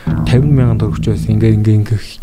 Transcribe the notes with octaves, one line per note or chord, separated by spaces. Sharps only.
A1 D#2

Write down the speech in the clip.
50 мянган төгрөгч байсан ингээд ингээд ингээд